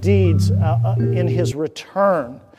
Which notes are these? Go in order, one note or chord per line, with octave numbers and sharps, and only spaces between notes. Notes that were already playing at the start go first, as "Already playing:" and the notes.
Already playing: G2
E3 G3
A#2
A#3 E4 G4